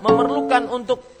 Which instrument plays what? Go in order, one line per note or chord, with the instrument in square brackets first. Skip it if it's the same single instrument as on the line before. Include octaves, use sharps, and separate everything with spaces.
[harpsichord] B1 A#5 C#6 [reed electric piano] C#4 A4 F5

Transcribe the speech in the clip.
memerlukan untuk